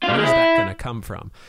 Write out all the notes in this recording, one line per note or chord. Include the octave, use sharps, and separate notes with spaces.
F4
G3
A#3
G#3
E4